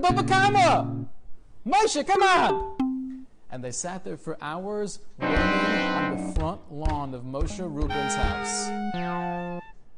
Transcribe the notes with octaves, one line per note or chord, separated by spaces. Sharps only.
A#2 C#3
F#4 E6
G4 A5
C4
F#2 C4 D4 D#4 B4
G#3
G#4 A#4 G5
F#5
F3 A5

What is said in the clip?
Baba Kama. Moshe, come on. And they sat there for hours learning on the front lawn of Moshe Rubin's house.